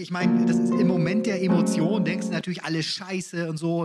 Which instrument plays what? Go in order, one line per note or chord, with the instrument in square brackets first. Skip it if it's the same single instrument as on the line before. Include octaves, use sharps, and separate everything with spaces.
[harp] D3 F3 F#3 A3 A#3
B3 C5
F#3 G#3 A3 C4 C#4 F#4